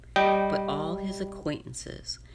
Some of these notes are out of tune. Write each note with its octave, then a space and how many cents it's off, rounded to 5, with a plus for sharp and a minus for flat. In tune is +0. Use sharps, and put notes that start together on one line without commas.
G3 +0 D#5 -5 G5 -15